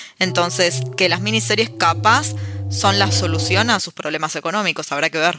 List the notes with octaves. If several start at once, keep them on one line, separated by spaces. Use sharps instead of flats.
B2
C3
B2
A#2
A2
A#2
A2
G2
G#2
G2
G#2
G2
G#2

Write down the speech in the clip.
entonces que las miniseries capaz son la solución a sus problemas económicos, habrá que ver.